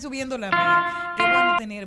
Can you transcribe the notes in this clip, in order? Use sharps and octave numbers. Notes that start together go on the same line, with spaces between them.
F4
F4